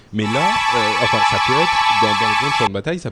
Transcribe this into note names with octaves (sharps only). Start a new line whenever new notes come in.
G#5 A5 B5 C#6 D6 E6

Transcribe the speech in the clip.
Mais là, euh, enfin, ça peut être, dans, dans les autres champs de bataille, ça